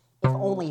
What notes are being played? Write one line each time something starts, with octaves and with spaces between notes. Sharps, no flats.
C3